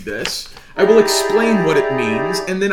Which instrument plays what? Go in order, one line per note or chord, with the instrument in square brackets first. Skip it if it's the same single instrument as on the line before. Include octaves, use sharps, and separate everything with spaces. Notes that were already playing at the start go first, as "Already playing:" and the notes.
[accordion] D#4 E4 G4 G#4 D5 A#5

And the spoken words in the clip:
this. I will explain what it means, and then